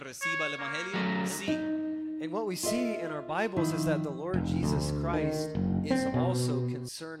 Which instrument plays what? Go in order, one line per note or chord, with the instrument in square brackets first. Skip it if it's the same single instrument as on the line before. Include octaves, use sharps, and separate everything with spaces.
[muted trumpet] C#5
A#3
[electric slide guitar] F#3 A3 C#4 [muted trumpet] A#5
[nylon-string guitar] D#4
F4 A4 D#5 E5
D#3 F3 E4
[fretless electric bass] F1
D2
D#3
F#1
C4
B2